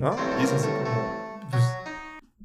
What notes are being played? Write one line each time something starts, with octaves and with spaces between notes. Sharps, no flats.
D5
A1 G2 F#3 A3 C4 C5
A4
A#3 A#4
A3 A4
A3 A4
F#3 F#4
D#4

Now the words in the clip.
¿no? Y es así como, pues,